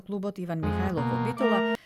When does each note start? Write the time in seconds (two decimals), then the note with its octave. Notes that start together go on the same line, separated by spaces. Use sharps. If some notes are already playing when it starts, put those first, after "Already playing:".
0.63 F2 G#3
0.97 B2 A#3
1.37 A3 A#4 D6